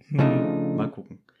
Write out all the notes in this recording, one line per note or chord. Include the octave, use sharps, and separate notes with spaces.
C#3 F3 A3 D4 D#4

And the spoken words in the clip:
Hm. Mal gucken.